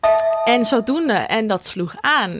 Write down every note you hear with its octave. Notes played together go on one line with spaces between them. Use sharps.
D#5 E5 A5 D#6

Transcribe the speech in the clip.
En zodoende, en dat sloeg aan.